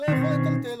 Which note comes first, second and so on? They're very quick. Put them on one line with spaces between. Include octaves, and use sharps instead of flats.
D#3 C4 B2 C#4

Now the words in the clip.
לא יכול לטלטל